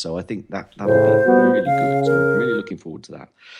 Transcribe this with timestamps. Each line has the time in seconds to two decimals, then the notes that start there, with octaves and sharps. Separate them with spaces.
0.85 A2 C#3 C5
1.26 G3 B3 F#4
1.66 C#3 F5
2.05 A#4